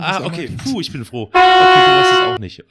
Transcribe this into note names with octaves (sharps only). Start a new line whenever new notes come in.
F4 F#4